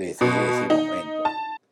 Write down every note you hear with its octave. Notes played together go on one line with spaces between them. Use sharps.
B2
D#4
A5